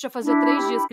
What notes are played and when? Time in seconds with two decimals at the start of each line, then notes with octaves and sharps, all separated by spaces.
0.23 D4 E4
0.55 G4 B5